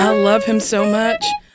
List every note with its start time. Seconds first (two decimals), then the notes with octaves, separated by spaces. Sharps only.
0.08 C#5
0.78 C#5
0.84 D#5
1.02 E5
1.21 G#5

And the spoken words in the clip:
I love him so much.